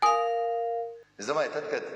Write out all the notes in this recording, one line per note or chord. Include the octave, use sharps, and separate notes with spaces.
A#4 F5 G#5 D#6